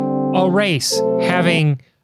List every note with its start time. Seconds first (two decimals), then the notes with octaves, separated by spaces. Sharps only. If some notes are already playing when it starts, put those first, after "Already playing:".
Already playing: D3 G3 C4
0.91 C3 F#3 A3 C4 A4 C5